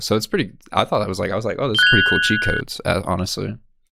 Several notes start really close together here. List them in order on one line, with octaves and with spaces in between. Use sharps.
G7 F#6 G#6 F7